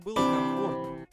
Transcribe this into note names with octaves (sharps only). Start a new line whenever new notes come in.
C3 E3 C4 D4 B5